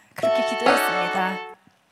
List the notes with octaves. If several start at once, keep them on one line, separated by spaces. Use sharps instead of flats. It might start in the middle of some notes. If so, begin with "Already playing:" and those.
F#4 A4 E5
C#4 D#4 D5 F#5 E6